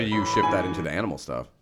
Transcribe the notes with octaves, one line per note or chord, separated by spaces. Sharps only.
A2 E3 B5
B5
B5
G#2 E3 G#5